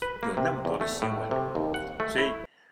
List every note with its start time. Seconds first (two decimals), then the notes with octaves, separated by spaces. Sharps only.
0.02 B4
0.23 A#3
0.37 C3
0.65 E2
0.81 A3
1.02 A2
1.31 C3
1.55 D#2
1.74 F#5
2.00 A3
2.18 E4